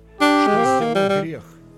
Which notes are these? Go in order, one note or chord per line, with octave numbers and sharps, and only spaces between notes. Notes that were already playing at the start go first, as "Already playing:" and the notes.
D4 G4
G#3
A#3
C4
A#3
G3
G3